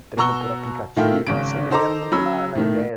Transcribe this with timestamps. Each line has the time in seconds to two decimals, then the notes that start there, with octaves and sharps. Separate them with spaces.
0.17 B2 F#4 A#5 C#6 E6 G7
0.96 A2 D#3 E4 F4 A4 G5
1.27 G#1 C#3 D7
1.71 D#4 A4 C5 D#5 A#5 D6
2.12 F#3 C#4 B5 E6
2.55 A2 D#3 A3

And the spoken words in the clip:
treino por aplicativo, não sei, me vendo muito na, na ideia,